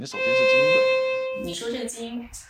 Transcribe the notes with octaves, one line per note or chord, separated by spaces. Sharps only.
C5